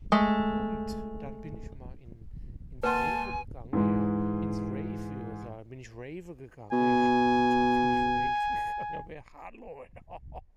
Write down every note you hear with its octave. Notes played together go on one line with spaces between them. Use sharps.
G#3 A3
D#2 B4 F#5 G#5 A5 C6
G#2 E3 G#3
B2 G#5